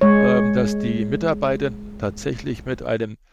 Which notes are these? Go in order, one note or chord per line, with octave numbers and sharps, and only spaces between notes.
G#3 C#5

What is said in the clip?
ähm, dass die Mitarbeiter tatsächlich mit einem